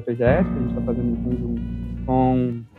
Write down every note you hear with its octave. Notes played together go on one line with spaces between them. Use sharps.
A#1 F#2 A#2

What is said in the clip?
FEGESP, a gente está fazendo em conjunto com